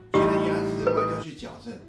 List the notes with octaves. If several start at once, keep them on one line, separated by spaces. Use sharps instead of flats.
A1 A2 G3 D#4 G4
B4
A4